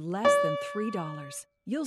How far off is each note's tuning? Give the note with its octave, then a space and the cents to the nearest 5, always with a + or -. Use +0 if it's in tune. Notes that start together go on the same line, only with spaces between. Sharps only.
D5 -45